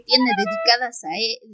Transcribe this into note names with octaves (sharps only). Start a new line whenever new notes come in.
A5
B5
G#5
G5
E5